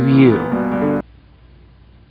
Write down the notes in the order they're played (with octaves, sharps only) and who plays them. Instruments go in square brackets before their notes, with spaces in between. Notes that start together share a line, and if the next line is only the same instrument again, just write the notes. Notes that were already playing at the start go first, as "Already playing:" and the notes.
Already playing: [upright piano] A#2
[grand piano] E3
B3
[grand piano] G2 [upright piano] B2
[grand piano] G2
[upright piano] D3